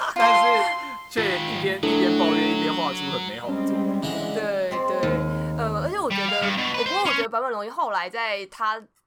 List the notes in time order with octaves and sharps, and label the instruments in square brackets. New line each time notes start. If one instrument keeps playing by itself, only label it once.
[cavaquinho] F4 A4 [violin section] C6
[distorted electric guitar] G#2 D#3 [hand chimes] F4
[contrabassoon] A2 [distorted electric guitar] F#3 [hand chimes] D4 A4
[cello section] G3 G#3 C4 [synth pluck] C#4 D#5
[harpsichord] D3 G#3 [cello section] E3
[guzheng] G#3 C4 D5
[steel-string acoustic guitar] D#2
[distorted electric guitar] G3
F5
G2
B2
B4
C5
C#4